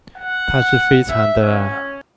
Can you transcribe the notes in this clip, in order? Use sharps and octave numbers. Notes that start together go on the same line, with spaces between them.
F#5
E5
C#4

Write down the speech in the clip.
它是非常的。